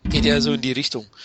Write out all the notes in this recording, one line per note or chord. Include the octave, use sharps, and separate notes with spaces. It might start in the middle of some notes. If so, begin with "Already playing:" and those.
F#3
D4
A#3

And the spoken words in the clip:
Geht ja so in die Richtung.